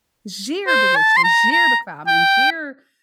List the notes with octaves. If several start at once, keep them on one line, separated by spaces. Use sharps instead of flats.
C5
A5
C6
A#5
A#5
G5